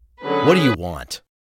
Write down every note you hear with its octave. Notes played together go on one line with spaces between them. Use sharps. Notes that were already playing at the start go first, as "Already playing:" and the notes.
D3 F#3 C#4 G#4 B4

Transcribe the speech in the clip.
What do you want?